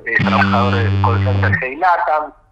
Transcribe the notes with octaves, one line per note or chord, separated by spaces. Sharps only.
E2 G2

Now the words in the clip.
trabajadores del call center Latam,